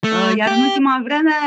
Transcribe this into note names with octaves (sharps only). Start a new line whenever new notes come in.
A3
G4